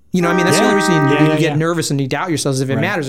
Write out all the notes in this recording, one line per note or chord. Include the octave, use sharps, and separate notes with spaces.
D#4 G4